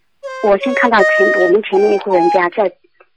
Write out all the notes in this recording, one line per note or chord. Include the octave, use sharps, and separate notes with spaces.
C#5
C5
C#5
D#5
G#5
G5
A#5
G#5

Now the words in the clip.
我先看到前我们前面一户人家在